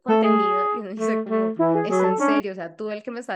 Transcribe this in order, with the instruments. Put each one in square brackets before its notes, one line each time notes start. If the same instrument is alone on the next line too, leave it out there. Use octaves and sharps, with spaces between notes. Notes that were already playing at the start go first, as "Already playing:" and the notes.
[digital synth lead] A3 [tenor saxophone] A4
[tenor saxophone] G#4
A3
A3
[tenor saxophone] E3 [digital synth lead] E4
[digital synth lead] G#4
[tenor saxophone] F#3 [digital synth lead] G#4
[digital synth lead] B4
A4
[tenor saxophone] C#4 [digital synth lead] D4